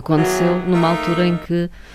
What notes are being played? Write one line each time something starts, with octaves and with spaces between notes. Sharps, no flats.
B2 D#3 E3 F#3 A#3 G#4
A3 A#3 D#4 A#4 E5 F5